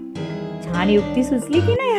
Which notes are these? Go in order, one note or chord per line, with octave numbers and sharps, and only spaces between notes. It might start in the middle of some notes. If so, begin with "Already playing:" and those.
E2 D#3 E4 G#4
A2 D4 D#4
D#3 D4
G2 G3 D4 D5 A#5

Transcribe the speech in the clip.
छान युक्ती सुचली की नाही